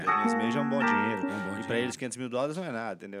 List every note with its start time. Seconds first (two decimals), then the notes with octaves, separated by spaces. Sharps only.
0.07 F#4 G#4 A4 D#6 A#6
0.24 A#3
0.80 G4 A#4 A5
1.23 C#4